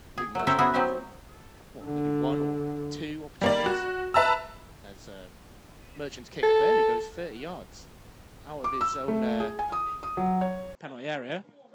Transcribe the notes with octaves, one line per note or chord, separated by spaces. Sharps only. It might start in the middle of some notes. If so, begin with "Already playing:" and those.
G#4
F#3 A3
C4 C#4 A4 A#4 C5 E5
B3 E4 F#4 G#4
F#3 C4 D#4 G4 E5
D3
G3 A#3 D5
F#4
B4 E5 A5 A#5 E6
A4
D6
E6
A3
G#4
G#5
D#6
D#6
F#3
C#5